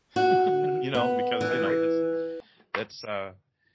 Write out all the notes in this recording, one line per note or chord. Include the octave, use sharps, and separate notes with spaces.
F#4
B3
E3